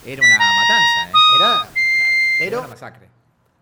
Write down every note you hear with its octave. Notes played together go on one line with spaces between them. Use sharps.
B6
A#5
D#6
C7